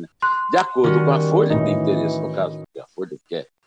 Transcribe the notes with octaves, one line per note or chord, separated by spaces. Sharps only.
C6 F#6
D#3 G3 C#4 F#4
A2 E3 D#4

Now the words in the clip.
Né? De acordo com a Folha, que tem interesse no caso, porque a Folha quer